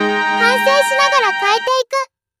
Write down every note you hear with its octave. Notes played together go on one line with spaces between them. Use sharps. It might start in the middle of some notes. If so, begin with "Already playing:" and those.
Already playing: G#3 D#4 G5 A#5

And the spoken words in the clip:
反省しながら変えていく。